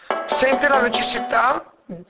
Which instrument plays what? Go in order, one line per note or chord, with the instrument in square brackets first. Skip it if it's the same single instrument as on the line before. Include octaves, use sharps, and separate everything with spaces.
[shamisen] E4
D4
B3
A3
B3
B3